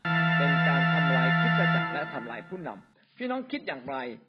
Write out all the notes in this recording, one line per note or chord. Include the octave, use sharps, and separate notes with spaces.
E3 F5 A5